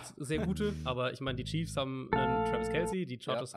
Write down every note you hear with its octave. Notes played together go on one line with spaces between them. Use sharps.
D#2
G#1
A#1 A3 A4 F5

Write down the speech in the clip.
hat sehr gute, aber ich meine, die Chiefs haben einen Travis Kelsey, die Chargers ja,